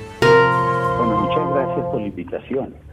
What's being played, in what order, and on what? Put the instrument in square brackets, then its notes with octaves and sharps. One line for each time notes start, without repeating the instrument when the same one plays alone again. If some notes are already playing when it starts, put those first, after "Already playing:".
[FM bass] C3 [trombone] F3 [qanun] A#4 [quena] C6